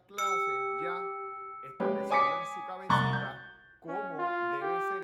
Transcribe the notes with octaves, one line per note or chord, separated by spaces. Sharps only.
G4 E6 C#7
G#3 C#4 G4 B4
C#5 G#5 D6 D#6 B6 C#7
C2 A#5 C#6 F#6 A6 G7
G6
C#4
F4
G4